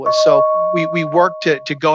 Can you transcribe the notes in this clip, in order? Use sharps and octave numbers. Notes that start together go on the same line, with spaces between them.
D#5 C#6